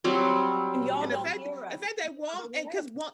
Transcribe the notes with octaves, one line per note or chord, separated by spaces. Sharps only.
F#3 G3 C4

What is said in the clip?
And y'all And don't fact, hear us. the fact that Wal By the and because way.